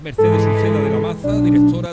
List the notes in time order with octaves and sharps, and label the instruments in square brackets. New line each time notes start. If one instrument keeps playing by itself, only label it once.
[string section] G#2 E3 G#3 [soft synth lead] A4
[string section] B1 [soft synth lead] D4